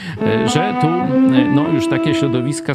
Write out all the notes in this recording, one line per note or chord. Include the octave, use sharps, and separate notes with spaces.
A3
B3
C4
D4
E4